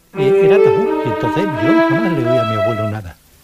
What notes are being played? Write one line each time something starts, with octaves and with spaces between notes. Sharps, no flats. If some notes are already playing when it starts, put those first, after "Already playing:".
G3
A4
D#4
E4
E5